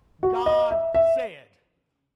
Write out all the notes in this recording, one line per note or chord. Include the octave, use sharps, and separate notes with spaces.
F#4
D#5
E5
E5